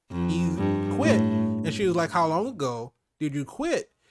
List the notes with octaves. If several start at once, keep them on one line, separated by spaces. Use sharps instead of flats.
F2
G2
A2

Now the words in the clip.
he quit and she was like, How long ago did you quit?